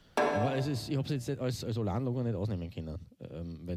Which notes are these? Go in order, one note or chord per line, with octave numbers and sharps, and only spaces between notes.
D3 E3 D4